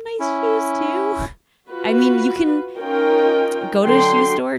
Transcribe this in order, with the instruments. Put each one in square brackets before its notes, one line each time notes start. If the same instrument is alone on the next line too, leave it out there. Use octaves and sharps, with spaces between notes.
[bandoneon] C#4 E4
[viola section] F4 F#4 B4
C#4 D#4 F4 A#4 G5
D3 F#3 G5 C6